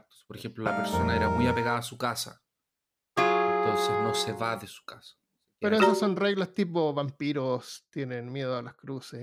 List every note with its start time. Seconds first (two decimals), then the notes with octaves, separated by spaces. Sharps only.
0.66 G3 A3 D#4 F5
0.93 F2 A#4
3.17 F#3 F4 G#4
5.80 F#4 G4 D5 A#5